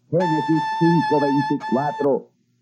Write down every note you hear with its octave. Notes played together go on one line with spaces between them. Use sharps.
A5
A5
A5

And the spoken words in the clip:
Génesis 5:24.